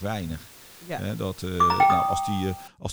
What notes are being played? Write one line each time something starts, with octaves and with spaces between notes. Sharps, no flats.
D6
A#5
G5
D#6